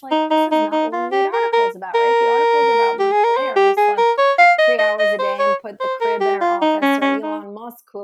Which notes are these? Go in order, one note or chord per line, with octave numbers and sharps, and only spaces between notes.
D#4
D#4
D#4
D#4
F4
G4
A#4
A#4
A#4
G4
G#4
A#4
C5
G4
G#4
A#4
C#5
F5
D#5
D#5
D#5
C5
C#5
C5
A#4
G4
F4
D#4
C#4
C#4
D#4